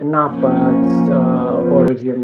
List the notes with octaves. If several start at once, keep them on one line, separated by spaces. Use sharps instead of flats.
F3 A#3 C#4
F3 B3